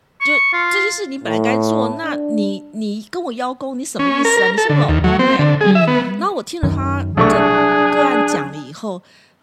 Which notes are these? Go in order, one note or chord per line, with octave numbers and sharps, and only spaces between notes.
C#6
F4
A2
D4
C#4
A#4
A#4
A4
D3
D#2
F#3
C4
D3
G#4
E5
B3
F#2 D#3
C2 F#3 A3 D4 G#4 C#6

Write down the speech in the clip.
就这些事你本来该做，那你你跟我邀功，你什么意思啊？你是我老公哎。嗯。然后我听了他这个案讲了以后，